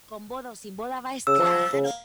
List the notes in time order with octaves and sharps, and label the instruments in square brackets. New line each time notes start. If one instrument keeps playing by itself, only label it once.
[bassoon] C#3 [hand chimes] E6
[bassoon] F3
C#3